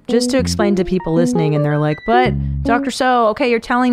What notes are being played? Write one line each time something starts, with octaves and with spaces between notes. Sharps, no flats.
B3
F2
F4
A#5
B3
G#4
D5
G6
B6
F#4
C#2
C#4